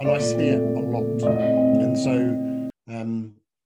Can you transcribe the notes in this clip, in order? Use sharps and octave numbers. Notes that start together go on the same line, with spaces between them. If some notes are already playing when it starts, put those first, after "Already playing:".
A3 D5
A#2
C4
A3
A3
A#2
A3
A#2
D5
A2 D#5
C4
C4
A2
A2
C4